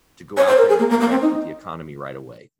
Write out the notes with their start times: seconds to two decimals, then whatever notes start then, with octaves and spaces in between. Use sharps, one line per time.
0.37 C#5
0.47 C5
0.58 A#4
0.69 G#4
0.79 A#3
0.90 A#3
1.00 A#3
1.11 C4
1.22 D#4